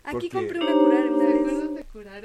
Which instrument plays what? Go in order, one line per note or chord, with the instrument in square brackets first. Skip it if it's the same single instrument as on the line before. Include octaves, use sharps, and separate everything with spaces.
[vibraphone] D4 D#4 G4 C5 C#5 A#5